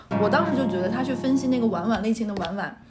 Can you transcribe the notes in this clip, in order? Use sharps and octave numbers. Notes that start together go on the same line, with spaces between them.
G#2 C#3 F3 G3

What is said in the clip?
我当时就觉得他去分析那个婉婉类型的婉婉，